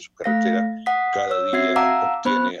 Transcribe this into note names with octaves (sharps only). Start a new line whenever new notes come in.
A3 F5 A#6
F#5 D#6 B6
C#5 E6
C4 F#4 E5 G#6 C7
F5 F#5 A5 A#5 D6 E6
B3 C5 B5 F#6